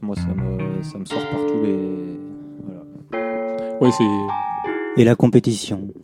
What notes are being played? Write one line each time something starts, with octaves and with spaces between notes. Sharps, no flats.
F2
B1
D#3
D3 G4 F5 A#5 C6
A#3 F4 A4 C#5 G5 C7
G5 A5 C6
G5 G#5 A#5 D6
D#4 E4 F#4 G#4